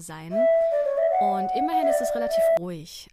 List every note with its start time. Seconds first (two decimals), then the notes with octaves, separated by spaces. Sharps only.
0.32 E5
0.72 D5
0.85 C#5
0.98 E5
1.11 F#5
1.72 F#5
1.81 E5
1.90 D5
2.29 E5